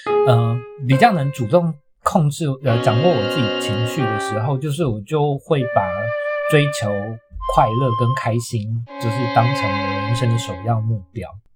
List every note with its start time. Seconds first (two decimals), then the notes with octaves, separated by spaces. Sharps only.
0.06 G#4
0.92 C5
2.66 B2 C#4 C5 D#5 F6
3.97 G4
5.59 D5
7.41 C6
8.92 C#4 C5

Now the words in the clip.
呃，比较能主动控制呃掌握我自己情绪的时候，就是我就会把追求快乐跟开心，就是当成我人生的首要目标。